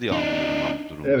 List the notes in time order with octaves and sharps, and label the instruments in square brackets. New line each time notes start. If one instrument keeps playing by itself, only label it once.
[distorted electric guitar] D4 D#4